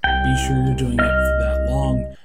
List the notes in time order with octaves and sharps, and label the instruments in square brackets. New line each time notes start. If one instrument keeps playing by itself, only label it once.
[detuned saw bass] C2 [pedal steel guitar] G5
[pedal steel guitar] D#5 F6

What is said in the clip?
Be sure you're doing it for that long.